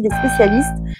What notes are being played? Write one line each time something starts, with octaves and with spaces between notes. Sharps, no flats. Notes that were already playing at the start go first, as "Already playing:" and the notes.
A1 G5